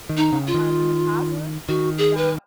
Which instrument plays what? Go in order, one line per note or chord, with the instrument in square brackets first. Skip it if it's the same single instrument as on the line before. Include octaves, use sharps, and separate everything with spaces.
[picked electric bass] D#3
[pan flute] D#4
[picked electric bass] C#3
[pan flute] F4
[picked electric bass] D#3
[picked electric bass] D#3 [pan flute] F#4
[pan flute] G#4
B4